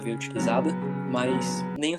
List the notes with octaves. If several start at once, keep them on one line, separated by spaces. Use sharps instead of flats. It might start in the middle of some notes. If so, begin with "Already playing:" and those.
Already playing: C#3
F#3 B3
C#3
F#3 B3